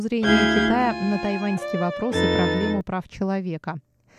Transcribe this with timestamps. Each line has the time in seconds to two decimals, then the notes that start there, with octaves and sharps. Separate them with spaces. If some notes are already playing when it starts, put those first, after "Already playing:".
0.23 D2 E4 G#4 F5 G6 G#6
0.76 F4 G#5
1.59 D5
2.12 F2 D#4 A4 B4 A6